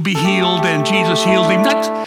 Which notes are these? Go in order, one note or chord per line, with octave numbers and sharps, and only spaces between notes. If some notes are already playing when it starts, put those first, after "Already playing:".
A4
A3 G4
A4
G4
A4
G4
E4
D4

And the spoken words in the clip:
be healed, and Jesus heals him, that's